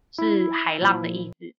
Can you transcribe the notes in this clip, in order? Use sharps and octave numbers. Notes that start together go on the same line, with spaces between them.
E4
A#2 F3